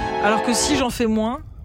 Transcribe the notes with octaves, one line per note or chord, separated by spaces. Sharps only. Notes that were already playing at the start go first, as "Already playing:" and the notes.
Already playing: A3 C4 D#4 F#4 A4 G#5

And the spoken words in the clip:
Alors que si j'en fais moins,